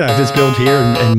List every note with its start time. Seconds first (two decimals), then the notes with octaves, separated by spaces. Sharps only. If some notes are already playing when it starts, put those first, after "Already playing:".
0.08 C#3
0.37 G#3
0.66 C#3
0.95 E3